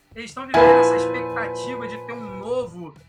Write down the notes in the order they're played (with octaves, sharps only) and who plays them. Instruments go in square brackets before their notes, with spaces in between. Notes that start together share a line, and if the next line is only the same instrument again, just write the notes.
[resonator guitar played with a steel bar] A#2 F3 E4 [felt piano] B4 G#5